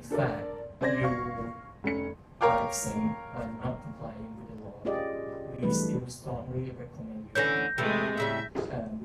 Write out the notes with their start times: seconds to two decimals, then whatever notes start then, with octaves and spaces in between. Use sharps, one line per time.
0.10 D4 A4 A#4 D5
0.81 C3 C#4 C5 D5 G#6 A#6
1.03 F5 C#6
1.84 F1 C#4 C#7
2.41 A#4 C#5 F5 G5 D6
4.85 C#4 F4 G4 G#4 D5 D#5
5.63 E3 F#3 G3 A3 D4 B4
7.35 D3 E3 C#4 G6 A#6
7.78 C3 E3 G#3 A3
8.18 A2 C#3 G3 E5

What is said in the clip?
fact you are exempt by not complying with the law, but we still strongly recommend you to comply um,